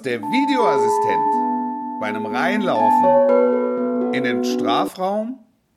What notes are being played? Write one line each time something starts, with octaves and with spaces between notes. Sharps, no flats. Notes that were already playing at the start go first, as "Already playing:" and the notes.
Already playing: A3
D4
A5
A3
A5
G#4 B5
B5
A5
A3
A5
D4
A5
B3
D4
B3
G#4
B3
D4
A5
B3 G#5
F#4 C#5
B3 B4
A4
B3
F#4
B3
D4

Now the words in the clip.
der Videoassistent bei einem Reinlaufen in den Strafraum